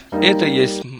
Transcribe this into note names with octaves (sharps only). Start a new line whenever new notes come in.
G3 A#3 D#4